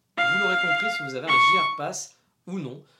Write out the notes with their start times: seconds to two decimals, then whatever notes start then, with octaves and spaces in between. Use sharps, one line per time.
0.18 F5
1.28 C#6